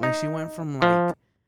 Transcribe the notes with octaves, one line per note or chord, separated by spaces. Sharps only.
D#4
F3